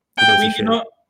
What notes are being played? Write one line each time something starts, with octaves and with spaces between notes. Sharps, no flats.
G5